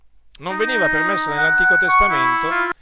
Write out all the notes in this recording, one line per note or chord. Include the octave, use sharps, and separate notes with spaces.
D#4
F#5
C#6
E4
F4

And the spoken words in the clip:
Non veniva permesso nell'Antico Testamento